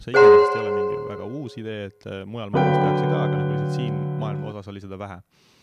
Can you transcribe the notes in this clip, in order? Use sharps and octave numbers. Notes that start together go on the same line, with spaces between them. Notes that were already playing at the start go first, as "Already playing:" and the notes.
G#4 C5 C#5 F#5 A#5 C6
D3 F#3 B4 F5 G5